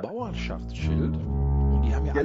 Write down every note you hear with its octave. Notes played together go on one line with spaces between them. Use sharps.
A#1
D#2
C#2